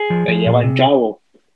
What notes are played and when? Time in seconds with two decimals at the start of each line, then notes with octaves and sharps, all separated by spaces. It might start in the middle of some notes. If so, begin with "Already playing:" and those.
Already playing: G#4
0.10 F3
0.28 F3
0.46 A#2
0.64 C3